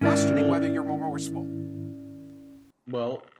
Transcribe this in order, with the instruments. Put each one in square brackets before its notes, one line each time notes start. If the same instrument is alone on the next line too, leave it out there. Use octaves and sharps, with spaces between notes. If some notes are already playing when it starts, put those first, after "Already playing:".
[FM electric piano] G#2 D#3 E4 [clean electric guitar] C#4 A#4 D5